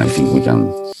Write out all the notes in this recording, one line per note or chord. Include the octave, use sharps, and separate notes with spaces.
G3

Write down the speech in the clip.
I think we can